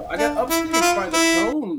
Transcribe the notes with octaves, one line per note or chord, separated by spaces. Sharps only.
D4
E4
E4
F4
E4